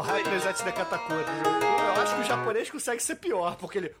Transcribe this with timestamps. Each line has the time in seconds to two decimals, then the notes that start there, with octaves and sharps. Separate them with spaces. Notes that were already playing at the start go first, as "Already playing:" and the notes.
0.09 E4
0.25 D#3
0.42 A#4
0.59 A#3
0.76 E4
0.93 A#3
1.10 D#4
1.27 E3
1.44 G#4
1.61 A#3
1.78 D#4
1.95 G#3
2.12 B3
2.29 B2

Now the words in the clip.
Happiness at the. Eu, eu acho que o japonês consegue ser pior, porque ele.